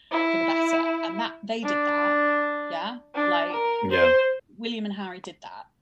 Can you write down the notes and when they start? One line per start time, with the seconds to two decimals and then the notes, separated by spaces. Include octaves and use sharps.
0.11 E4
1.63 D4
3.15 D4
3.52 A#4
3.90 C5